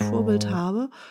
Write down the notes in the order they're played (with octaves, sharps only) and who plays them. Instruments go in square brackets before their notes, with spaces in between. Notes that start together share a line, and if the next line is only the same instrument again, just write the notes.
[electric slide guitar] G#2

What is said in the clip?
Vorbild habe